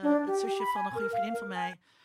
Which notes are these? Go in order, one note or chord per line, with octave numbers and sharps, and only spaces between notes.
D4
G4
G4
B5
G#5
A#4
F5
A#4
G#5